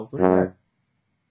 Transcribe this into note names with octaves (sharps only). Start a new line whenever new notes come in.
F#2